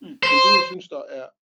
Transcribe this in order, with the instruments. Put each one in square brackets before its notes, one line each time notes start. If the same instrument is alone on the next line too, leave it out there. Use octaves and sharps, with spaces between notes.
[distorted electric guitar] C5